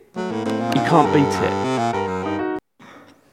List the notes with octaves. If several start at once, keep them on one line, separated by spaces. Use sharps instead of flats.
F#3 A3
A2 A#3
A2 C4
A#2
D#4
A#2 D4
D3 G4
A4
G2 A#4
A4
F#2 A4
G2
C3
A#2
G2 A#4
F#2
G2 D#4
F#4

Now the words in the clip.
you can't beat it.